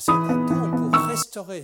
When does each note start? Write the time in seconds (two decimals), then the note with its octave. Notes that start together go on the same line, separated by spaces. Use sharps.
0.08 E3 B5 D#6
0.29 B3
0.50 E3
0.73 B3
0.93 D#3 C#6 E6